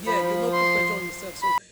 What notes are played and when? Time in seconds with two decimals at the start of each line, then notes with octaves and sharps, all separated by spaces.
0.07 F3 B5
0.53 C6
1.42 B5